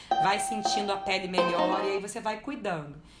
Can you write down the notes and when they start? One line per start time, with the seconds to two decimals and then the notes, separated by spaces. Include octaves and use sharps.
0.11 G5
0.65 G5
1.38 C5
1.59 D#4
1.72 G#4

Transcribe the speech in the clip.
vai sentindo a pele melhor e aí você vai cuidando.